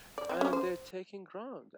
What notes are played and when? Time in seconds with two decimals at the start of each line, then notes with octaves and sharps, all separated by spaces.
0.18 D5
0.29 C4
0.41 C#4
0.53 C5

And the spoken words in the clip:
and they're taking ground.